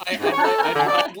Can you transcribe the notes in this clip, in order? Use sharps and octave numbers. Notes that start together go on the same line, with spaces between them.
G#2
C#5
A4
A#4
D3
D5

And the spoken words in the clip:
I i,